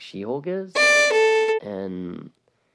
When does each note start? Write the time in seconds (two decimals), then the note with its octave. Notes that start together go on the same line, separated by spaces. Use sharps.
0.76 D5
1.12 A4